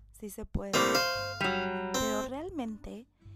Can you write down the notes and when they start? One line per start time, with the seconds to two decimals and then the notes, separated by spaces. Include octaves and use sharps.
0.74 A2 G3 A#3 C4
0.95 C5 F5
1.40 F#3 G3
1.94 C4